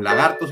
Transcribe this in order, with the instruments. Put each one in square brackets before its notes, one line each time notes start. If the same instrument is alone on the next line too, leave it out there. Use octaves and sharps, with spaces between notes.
[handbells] F#4 A4 D5 [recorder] A6